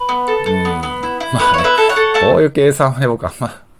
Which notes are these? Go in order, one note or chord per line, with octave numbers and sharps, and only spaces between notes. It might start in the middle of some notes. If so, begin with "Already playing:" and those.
Already playing: B4
B3
A4
A4
B3
B3
E4
E4
B3 B4
E4 C#5
B4 E5
A4
C#5 F#5
A4
A3 E5 A5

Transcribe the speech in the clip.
うんまあねこういう計算はね、僕あんま、